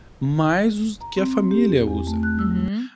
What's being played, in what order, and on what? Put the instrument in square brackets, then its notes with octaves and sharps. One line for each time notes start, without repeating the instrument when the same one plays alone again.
[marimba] A#5
C4
C6
G4
E2
E2
A3
F#6
E6
G3